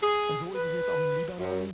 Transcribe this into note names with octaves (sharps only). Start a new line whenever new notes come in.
G#4
B4
F#2